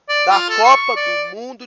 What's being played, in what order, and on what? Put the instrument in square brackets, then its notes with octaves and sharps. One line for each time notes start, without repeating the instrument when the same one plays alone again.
[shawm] D5
F4
A4
C#6
D5